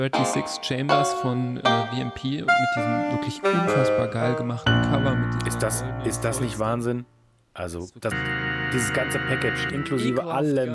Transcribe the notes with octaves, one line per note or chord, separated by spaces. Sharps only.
F3 G#3 A#3 C4
D#3
F#4 C#5 F5
A#3 G4 D#5
F5
D4
G3
G#2
D#3
A#1 F#6 F#7
D#2 C3 F#3 A#4 F5 F#5
E4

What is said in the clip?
36 Chambers von äh, VMP mit diesem wirklich unfassbar geil gemachten Cover mit dieser Ist das, goldenen ist das nicht Polster. Wahnsinn? Also, Das dieses ganze Package inklusive ekelhaft allem.